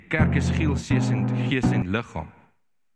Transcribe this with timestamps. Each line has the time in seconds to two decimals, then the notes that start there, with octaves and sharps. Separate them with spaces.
0.19 E2 C3 F3 A#3
0.90 B2 G#3 C4
1.63 B2 F#3 B3 D4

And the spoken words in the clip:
Kerk is gees en gees en liggaam.